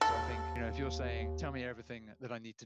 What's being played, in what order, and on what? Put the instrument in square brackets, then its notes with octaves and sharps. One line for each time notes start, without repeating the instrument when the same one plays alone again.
[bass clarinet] D#2 [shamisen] A4